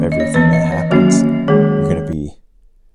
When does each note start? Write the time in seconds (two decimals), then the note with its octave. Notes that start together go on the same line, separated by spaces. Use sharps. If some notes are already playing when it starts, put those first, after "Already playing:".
Already playing: D#3 A#3 C#4
0.12 D#5
0.20 C#5
0.34 E3 B3 B4
0.53 D#5
0.72 C#5
0.91 D#3 F#3 A#3 C#4 F#4
1.48 D#3 G#3 G#4